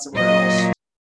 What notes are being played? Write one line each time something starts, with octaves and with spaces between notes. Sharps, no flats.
A#2 F#3 D#5